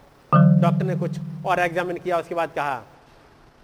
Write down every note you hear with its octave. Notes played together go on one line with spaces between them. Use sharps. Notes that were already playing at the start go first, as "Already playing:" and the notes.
D3 E3 F#3